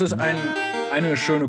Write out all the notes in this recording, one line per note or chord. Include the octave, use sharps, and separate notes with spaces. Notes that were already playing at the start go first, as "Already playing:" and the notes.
A#2
D#4
G4
A#3
A3
D3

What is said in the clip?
ist mhm. ein, eine schöne